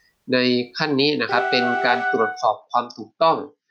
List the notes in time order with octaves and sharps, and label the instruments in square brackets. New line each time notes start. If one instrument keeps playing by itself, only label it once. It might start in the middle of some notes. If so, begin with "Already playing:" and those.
[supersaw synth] G4 E5 [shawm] F#5